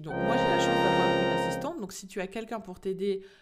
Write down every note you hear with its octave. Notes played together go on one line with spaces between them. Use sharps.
C#2 F3 C4 A#4 G5 A#5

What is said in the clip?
Donc moi, j'ai la chance d'avoir une assistante. Donc si tu as quelqu'un pour t'aider,